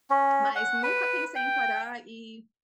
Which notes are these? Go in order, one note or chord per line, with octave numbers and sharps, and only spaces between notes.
C#4
F#5
B4
G5